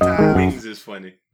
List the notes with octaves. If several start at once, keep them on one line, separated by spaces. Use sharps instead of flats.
F#2 D#5
D#3 G#3
F#2